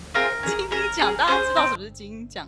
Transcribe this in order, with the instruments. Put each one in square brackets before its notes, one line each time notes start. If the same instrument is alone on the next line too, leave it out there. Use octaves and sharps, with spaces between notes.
[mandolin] C4 F4 G#4 A#4
C#4 G#4
C#4 G#4 A#4
C#4 G#4
C#4 G#4 C5
C4